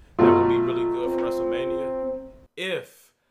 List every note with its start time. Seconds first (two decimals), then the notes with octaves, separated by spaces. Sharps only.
0.19 B2 F#3 A3 F4
1.04 C4